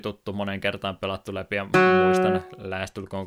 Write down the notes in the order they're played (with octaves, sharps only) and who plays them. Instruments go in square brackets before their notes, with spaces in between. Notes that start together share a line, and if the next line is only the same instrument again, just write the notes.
[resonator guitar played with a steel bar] F#3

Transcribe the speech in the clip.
tuttu, monen kertaan pelattu läpi ja muistan lähestulkoon